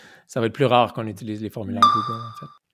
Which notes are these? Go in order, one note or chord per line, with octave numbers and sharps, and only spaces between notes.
D6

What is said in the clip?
Ça va être plus rare qu'on utilise les formulaires. Google, en fait.